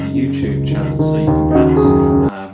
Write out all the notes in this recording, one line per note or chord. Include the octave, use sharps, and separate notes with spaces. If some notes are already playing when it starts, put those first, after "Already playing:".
Already playing: F#2 C#3 D#4
C#3
C#2
D#3
D#3
D#2
D#4
C#3 F#4
G#4
F#2
C#3